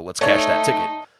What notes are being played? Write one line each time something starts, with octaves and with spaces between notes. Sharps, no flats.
A3 D#4 C#5 D5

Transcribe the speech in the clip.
let's cash that ticket.